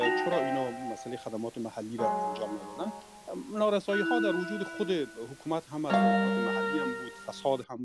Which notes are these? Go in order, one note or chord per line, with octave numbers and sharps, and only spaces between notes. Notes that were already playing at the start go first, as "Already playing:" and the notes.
D#4 F#4 G5 A5 A#6 F7
C5 E5
F#3 G#3
E4 F#6 F7
G3 A#4 C#5 F5